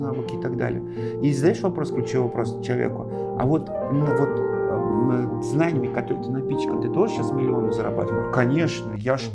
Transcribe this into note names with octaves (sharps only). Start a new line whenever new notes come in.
A#2 A4
F3
A#2
F3
A#2 A4
F3
A#2
F3
G4
A#2 A4
G3
A#2
G3
A#2 C5
G3 A#4
A#2
G3
D#5
D5
A#2 C5
C5
A4
G3 A#4
G4
A#2 G4
A4
G3 G4
A#2 F4
D#4
G3 F4
F4
G4
A#2 F4
G3
A#2 G4
G3
A#2
G4
G3
D#4
A#2 F4
G3
D#4
A#2 F4
F4
G4
G3
A4
A#2 A#4
F3 D5
C5
A#2 A#4
C5
F3
A#2